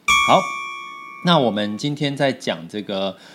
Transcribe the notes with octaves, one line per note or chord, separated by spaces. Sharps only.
C#6 D6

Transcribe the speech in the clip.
好，那我们今天在讲这个